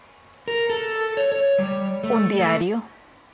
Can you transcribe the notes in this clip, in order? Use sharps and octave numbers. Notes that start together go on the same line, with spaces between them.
A#4
A4
C#5
C#5
G3
A3
A3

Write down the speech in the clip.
un diario,